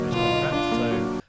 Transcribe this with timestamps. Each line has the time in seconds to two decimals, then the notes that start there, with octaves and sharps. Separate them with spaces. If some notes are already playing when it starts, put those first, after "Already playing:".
Already playing: D3 F#3 A#3 D#4
0.12 B2 F4
0.32 D#4
0.52 D4 F4
0.71 A#3
0.91 F#3